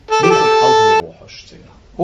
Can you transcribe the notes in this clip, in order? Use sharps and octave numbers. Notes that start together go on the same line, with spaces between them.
A4
G4
A4